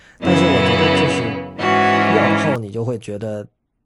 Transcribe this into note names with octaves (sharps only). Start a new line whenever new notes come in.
F#2 C#3 E3 B3 E4
G#2 E3 G#3 C#4 F#4